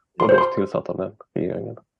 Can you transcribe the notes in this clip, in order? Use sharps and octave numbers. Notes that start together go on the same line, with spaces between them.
C6
C5
C6